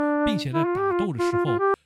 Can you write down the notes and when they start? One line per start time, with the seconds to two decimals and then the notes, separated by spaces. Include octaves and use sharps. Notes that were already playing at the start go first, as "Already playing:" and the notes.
Already playing: D4
0.52 E4
0.65 F4
0.78 G4
0.91 F4
1.19 F4
1.32 F4
1.46 F4
1.59 G4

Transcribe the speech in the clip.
并且在打斗的时候